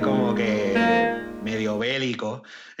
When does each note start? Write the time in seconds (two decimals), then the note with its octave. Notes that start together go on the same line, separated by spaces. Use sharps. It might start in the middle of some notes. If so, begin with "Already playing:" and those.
Already playing: A#2 G#3 D#4 A#4
0.75 A#3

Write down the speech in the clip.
como que medio bélico,